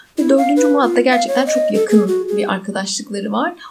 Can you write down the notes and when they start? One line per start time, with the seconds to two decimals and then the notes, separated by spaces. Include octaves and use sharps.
0.18 E4
0.38 F5
0.56 B4
0.83 F4
1.11 F5
1.28 C#5
1.47 D#5
1.74 A4
1.89 G#4
2.08 F#4
2.28 G#4